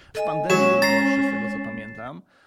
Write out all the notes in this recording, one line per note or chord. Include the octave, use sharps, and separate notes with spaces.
A4 D#5 G#5
F#3 G#3 C#4 E7
A#5 A6 C7